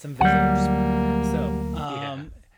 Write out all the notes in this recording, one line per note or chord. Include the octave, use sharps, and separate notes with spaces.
D2 F#3 G3 A#3 F#5